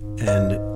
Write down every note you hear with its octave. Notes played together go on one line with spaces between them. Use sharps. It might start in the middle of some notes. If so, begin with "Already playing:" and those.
Already playing: G#2
B4 D#5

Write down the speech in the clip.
and